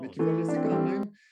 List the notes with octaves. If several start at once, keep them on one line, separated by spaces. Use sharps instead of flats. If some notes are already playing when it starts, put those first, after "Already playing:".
E3 A3
D4
C4
A3
G3 C4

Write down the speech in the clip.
mais qui va laisser quand même